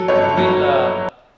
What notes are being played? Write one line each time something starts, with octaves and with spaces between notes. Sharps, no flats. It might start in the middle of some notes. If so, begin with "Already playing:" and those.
Already playing: F#3 A4
G1 C#5
F#3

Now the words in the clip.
Nel